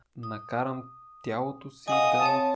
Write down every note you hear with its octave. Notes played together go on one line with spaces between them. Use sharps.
D#6
D#5 F5 F#5 G#5 D#6
C4 C#5 A5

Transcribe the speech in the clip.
накарам тялото си да